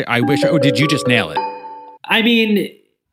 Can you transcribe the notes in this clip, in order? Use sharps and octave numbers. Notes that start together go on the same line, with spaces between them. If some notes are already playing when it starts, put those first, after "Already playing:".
D4
C#5
B4
G#4
B4
A5